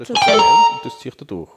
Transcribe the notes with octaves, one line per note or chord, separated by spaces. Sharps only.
G#5
G5
D5
A4
A#5